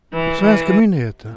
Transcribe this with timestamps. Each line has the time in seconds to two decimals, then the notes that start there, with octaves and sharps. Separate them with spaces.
0.13 E3
0.42 E3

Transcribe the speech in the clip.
På svenska myndigheter?